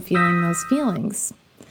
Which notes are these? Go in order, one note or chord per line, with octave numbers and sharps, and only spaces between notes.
D#6 E6 G6 A#6 B6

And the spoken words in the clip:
feeling those feelings.